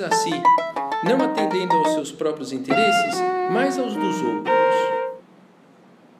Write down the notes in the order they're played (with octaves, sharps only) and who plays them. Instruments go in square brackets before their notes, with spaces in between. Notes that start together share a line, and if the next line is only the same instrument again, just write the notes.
[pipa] A4
F4
B5
E5
C#3
A4
F3
D#4
D#3
A#4
A#5
D#4
[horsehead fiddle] F5
F#4
D#4 A#4
A#4 C5